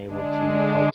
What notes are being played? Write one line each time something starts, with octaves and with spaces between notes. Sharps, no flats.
D3 G#3 D4